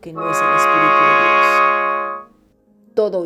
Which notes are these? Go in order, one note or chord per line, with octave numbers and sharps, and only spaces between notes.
G#3 F4 C#5 C#6 D#6